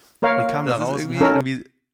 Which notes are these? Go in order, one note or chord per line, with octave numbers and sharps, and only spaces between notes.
A#3 A#4 C#5 F5
C#4 D#4 A4 A#4